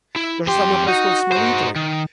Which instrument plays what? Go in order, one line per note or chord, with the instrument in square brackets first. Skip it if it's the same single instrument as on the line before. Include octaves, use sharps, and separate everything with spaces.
[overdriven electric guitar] E4
[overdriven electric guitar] F2 C6 [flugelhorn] G4
[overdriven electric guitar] D#4 [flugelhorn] F#4
[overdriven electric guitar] D#4 C5
D#3